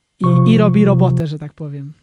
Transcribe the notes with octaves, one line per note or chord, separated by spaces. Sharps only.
C3 F3 C#6
C3 F3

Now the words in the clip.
i, i robi robotę, że tak powiem.